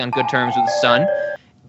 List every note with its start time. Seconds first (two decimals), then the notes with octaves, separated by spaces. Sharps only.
0.13 A5
0.20 G#5
0.47 G5
0.67 D5
0.88 D5
1.08 C#5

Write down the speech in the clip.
on good terms with his son,